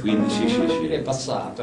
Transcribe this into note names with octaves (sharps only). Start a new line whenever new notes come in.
A#2 D#4
C#4
G#3
A#3
B3
E4
B4